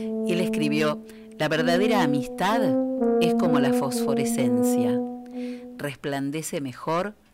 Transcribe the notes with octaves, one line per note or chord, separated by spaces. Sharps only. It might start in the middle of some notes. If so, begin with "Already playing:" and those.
Already playing: A3
B3
C4
A#3
B3
A#3
B3
B3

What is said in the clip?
Él escribió, la verdadera amistad es como la fosforescencia. Resplandece mejor